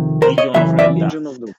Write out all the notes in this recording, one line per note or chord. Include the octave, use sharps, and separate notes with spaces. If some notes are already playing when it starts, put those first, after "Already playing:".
Already playing: F2 C3 D#3
A#4 C5
C#5 D#5
F#2 C#3 E3 E5
D5 E5